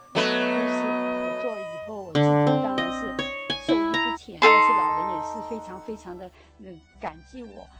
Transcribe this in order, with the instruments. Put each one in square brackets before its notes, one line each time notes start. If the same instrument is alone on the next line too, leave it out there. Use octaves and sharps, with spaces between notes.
[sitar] F#3 A3 B4 [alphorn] B3 [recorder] D#5
[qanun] D3
C4
D#5
C#5
G#5
E4
A#5
[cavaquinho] D#4 G#4 A4 C6